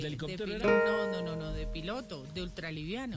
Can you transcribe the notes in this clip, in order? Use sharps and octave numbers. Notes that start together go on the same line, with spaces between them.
G#3 A#4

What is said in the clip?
¿De helicóptero? no, no, no, no, de piloto, de ultraliviano.